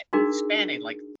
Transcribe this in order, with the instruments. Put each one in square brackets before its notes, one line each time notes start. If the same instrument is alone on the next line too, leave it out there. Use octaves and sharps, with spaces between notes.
[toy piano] D4 D#4 F#4 G#4 A#4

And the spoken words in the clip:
He's spanning like